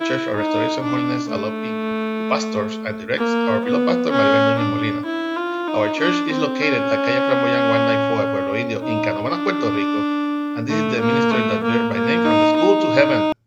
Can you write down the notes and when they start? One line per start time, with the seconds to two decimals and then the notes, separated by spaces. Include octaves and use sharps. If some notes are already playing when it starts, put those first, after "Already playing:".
Already playing: E4
0.35 D#4
0.82 D4
1.28 A3
3.17 A#3
3.65 B3
4.11 C#4
4.58 D4
5.05 E4
5.36 F4
5.67 D#4
5.99 D4
6.31 C4
6.62 C#4
8.81 D#4
9.28 D4
10.69 A3
11.00 A#3
11.31 A3
11.63 A#3
11.94 A#3
12.25 D#4
12.56 D#4